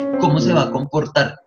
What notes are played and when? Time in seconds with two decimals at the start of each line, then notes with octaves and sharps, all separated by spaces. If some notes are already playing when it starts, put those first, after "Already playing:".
Already playing: C#4
0.13 C4
0.37 A#2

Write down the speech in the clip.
cómo se va a comportar.